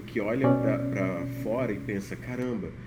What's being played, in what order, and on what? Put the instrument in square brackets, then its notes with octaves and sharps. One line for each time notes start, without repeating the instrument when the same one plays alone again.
[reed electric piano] B2 C#4 D5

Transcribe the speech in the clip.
que olha pra, pra fora e pensa, caramba,